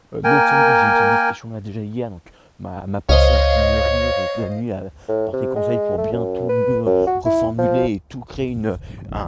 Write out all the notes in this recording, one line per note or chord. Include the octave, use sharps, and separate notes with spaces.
A#3 A#4 G5 G#5
C#2 C5 C#5 D#5 F5
A2
C3
G#3
A3
F#2
B4
F#2
F#4
E4
F3